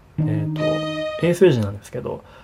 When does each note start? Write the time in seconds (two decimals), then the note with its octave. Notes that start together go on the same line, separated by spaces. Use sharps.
0.18 D#3 C4 D4 D#4
0.58 D#5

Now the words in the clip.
えっ、ー、と、英数字なんですけど、